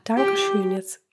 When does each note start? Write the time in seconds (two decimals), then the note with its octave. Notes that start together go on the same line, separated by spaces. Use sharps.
0.17 G4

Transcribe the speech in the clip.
Dankeschön, jetzt